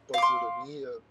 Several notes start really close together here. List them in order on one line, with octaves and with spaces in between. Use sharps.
F5 D6 C6